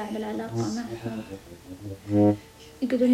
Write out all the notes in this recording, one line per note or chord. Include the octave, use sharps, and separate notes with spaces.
A#2
A#2
A#2
A2
G2
F2
F#2
G#2
G2
G#2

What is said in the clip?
عن العلاقة معهم يقعدون